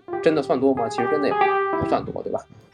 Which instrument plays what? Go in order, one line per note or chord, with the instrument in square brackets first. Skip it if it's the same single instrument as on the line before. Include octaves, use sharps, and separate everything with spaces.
[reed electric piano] F4
G4
G#4
G4
G#4
G4
E4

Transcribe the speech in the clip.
真的算多吗？其实真的也不算多，对吧？